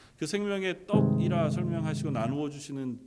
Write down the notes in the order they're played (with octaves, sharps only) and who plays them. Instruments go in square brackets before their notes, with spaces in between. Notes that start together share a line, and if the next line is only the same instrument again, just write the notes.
[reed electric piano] G2 C3 D#3 G#3